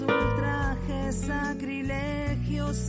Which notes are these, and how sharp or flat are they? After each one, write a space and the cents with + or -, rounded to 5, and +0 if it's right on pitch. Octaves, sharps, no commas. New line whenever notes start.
B3 +40 A#4 +30 D5 +0